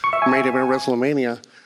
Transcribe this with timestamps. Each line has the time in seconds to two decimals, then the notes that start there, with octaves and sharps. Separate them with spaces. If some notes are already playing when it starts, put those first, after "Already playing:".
0.04 C#6
0.13 E5
0.22 G#5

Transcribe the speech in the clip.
main event WrestleMania,